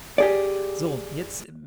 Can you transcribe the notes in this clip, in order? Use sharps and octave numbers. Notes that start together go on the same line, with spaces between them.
G4 G#4 D5